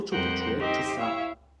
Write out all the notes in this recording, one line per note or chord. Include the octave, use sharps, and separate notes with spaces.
F2 G3 A#4 C5 F#5 G5
D#4 G4 C5 D#5 E5
E4 C#5 E5 F5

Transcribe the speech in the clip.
čo počuje, čo sa